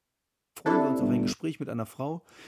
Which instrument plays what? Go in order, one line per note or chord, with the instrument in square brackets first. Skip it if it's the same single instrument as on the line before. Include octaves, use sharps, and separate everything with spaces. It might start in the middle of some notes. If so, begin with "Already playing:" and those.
[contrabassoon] C3 [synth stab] D4 E4 A4
[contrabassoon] G1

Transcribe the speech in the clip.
freuen wir uns auf ein Gespräch mit einer Frau,